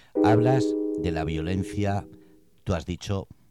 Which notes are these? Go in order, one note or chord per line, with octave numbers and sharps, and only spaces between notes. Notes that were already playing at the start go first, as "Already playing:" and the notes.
D#4 G4 G#4 B4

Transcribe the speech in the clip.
Hablas de la violencia, tú has dicho